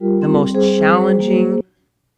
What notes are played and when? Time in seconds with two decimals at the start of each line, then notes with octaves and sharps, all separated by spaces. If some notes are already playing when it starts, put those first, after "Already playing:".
Already playing: G3 F4 G4 A#4
0.22 C4
0.54 G3 G#4 C5
0.87 G3
1.20 A#3